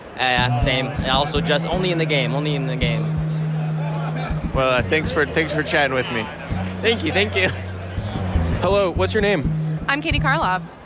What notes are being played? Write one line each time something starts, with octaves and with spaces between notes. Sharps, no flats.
B2
C#3
D#3
E3
D#3
E3
D#3
D#3
D#3
D#3
C#3
F#2
E2
F#2
G#2
F#2
E2
G#2
E2
F#2
E3
D#3
D#3
C#3
D#3
E3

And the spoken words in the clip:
Uh, same. And also just only in the game. Only in the game. Well, uh, thanks for thanks for chatting with me. Thank you. Thank you. Hello, what's your name? I'm Katie Karloff.